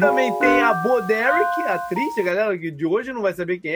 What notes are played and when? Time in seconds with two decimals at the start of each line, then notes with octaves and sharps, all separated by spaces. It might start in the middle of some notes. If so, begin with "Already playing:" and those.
0.02 F#4 G#4 D5 F5 G#5 B5
0.40 D4 G4 A#4 F5 C6 F#6
0.61 F#5 D6 G6
1.25 F5 C6 F#6 G6
1.96 A#5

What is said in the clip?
Também tem a Bo a atriz, a galera que de hoje não vai saber quem